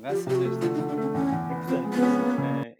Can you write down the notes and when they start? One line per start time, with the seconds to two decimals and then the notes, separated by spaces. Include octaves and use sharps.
0.10 F3 G4
0.27 C3 G4
0.36 F#4
0.45 A3
0.62 D3 F4
0.75 D#4
0.80 D3
0.88 D4
0.97 A3 C#4
1.14 E2 C#4
1.32 E2
1.50 B3
1.67 F3 C4
1.85 G#3
1.93 B3
2.02 C#4
2.21 A#3
2.38 C#3